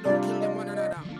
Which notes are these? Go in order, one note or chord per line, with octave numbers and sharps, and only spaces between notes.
C3 G3 D4 F4 D5
D#5
D#5